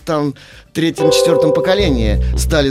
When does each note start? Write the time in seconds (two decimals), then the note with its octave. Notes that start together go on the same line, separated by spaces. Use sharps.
0.98 G4 B4 C5
1.80 B1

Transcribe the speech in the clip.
там третьем, четвертом поколении стали